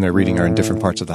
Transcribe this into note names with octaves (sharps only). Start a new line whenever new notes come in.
A2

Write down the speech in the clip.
they're reading, are in different parts of the